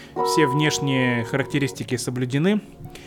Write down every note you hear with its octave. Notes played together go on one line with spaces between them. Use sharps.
F#4 A#4 B5 E6